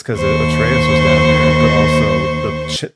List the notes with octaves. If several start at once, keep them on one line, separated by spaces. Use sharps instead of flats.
D#2 C5 C#6